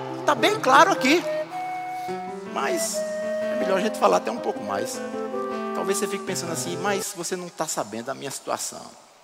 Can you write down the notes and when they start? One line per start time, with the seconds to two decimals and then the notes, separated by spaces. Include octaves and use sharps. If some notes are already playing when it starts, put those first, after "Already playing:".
Already playing: C3
0.08 E4
0.22 F#4
0.36 D#3 A4
0.55 D#3
0.65 B4
0.75 E3
0.94 C5
1.22 D#5
1.51 F#5
2.08 F#3
2.27 G3
2.46 A3
2.65 E5
2.93 D#5
3.22 A3
3.42 A3
3.60 C4
4.36 D#4 C5
4.55 C4
4.65 D#5
4.69 C5
4.75 B3
4.94 A3 B4
5.12 C4 A4
5.31 B3 G4
5.51 A3
6.27 C3
6.46 B2
6.65 C3 A4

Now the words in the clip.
está bem claro aqui. Mas é melhor a gente falar até um pouco mais. Talvez você fique pensando assim, mas você não está sabendo da minha situação.